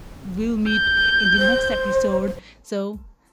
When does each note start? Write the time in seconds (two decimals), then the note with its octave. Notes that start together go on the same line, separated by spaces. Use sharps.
0.67 G6
1.39 C5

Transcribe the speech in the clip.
we'll meet in the next episode so